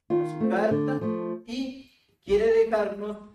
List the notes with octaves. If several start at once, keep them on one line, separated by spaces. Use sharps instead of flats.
D#3 F4
A3 C4
D3
F3 A3